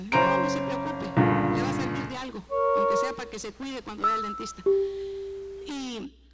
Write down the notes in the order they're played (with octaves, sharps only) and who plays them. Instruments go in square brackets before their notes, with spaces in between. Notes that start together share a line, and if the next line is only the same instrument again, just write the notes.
[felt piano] F#1 C#4 C5 A#5 D7
C#2 G2 A#2 D3
[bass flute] A#4 [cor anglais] C#5
[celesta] E6
G4